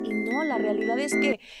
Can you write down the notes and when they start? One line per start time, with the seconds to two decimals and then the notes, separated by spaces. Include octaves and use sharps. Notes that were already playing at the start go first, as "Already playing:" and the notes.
Already playing: A3 C4 E4 G4
0.11 C7
0.31 B6
0.51 A3 C4 E4 G4
0.81 B6
1.12 A3 C4 E4 G4 C7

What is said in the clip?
Y no, la realidad es que